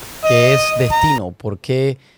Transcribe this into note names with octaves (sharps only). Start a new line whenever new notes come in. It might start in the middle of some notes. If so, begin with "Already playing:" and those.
D#5
A#5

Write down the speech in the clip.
que es Destino, ¿por qué?